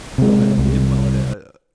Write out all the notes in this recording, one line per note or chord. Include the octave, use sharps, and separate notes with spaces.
C3 G#3
C2